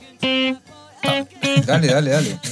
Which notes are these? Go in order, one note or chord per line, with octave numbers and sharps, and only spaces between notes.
C4
C#4
C#4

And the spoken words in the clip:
Pablo. Dale, dale, dale.